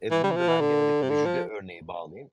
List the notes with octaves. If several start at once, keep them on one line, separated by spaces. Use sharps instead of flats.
E3
G3
E3
F3
E3
D3
C3
D3
F3